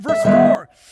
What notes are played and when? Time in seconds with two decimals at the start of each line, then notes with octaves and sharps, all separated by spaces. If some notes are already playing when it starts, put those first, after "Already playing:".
0.08 E5
0.24 D#3 G#3 B3 E5